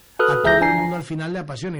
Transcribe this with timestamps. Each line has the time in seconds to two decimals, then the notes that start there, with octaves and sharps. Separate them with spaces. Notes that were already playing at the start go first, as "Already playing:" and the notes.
0.19 F#4 A4 B4 D#6 F6 F#6
0.44 C#2 G#4 E5 A#5 G6 A#6
0.61 G1 D4 G#5 A#5 C7